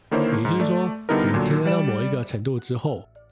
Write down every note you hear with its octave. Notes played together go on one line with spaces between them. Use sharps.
D3 D#3 A#3 E4 C5 C#5
G#2
A3 D5
D3 G3 B3 D#4 E4 A#4
A#2 D3 F#3
G3 D5 E7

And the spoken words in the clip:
哦。也就是说，我们添加到某一个程度之后，